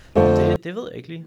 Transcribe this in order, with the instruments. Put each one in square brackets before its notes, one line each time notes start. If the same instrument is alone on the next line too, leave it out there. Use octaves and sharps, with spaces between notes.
[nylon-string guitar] F2 D3 F3 A3